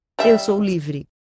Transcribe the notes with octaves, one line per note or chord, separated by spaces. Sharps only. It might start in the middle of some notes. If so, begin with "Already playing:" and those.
G3 E5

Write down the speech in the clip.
Eu sou livre.